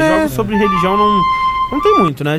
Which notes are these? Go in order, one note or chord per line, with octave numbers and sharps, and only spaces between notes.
A5
D6
C6
C6
D6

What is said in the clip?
É. Jogos sobre religião não, não tem muito, né?